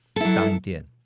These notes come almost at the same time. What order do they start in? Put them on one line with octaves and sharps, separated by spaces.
A4 E4 F#3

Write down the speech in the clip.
商店